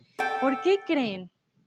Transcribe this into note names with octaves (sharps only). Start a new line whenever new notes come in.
A4 G5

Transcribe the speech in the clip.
¿Por qué creen?